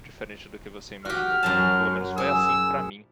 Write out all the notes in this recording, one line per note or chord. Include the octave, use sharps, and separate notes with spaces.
F#4 G4 F6
F#2 F#3 A5
G#4 E6